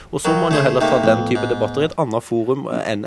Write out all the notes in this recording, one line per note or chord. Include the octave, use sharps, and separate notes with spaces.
D#3 F#3 A#4
D3 A3 G#4 C5
C3 A3 A#3 D#4
F2 A2 B3
G#2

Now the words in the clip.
Og så må man jo heller ta den type debatter i et annet forum enn,